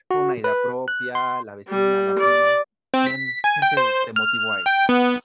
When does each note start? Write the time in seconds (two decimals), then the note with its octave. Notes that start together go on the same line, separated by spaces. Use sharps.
0.11 F#4
0.44 B4
0.88 F#6
1.15 C6
1.69 G3
2.19 D5
2.94 C4
3.06 B6
3.44 G#5
3.62 G5
3.77 C5
4.16 F6
4.66 G5
4.89 B3